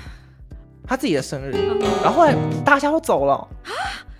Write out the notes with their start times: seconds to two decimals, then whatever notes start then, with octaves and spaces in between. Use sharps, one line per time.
1.53 G4 G#4
1.81 A1 A2 F#3
2.27 A#2 D#3 B3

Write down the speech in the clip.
她自己的生日，然后后来大家都走了啊！